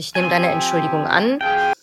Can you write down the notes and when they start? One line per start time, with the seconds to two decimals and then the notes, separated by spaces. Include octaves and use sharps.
0.15 F3 C4 G4 G#5
1.40 F3 C4 F4 G#4 G5